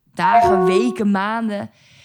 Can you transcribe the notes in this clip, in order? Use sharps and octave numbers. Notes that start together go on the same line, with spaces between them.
A#5
F5
F#4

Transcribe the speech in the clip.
Dagen, weken, maanden.